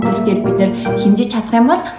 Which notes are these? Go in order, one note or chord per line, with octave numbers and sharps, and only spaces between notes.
A#2 G3 A#3 E5
A#2 G3 A#3
A#2 G3 A#3 G5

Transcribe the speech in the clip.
үзүүлэлтээр бид нэр хэмжиж чадах юм бол